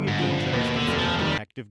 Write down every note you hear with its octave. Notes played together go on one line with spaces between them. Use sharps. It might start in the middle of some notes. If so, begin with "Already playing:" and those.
Already playing: G1 G2 D3
G#2
F3
G2
D#2 B2
D3
F1
F3
F3
D#3 G3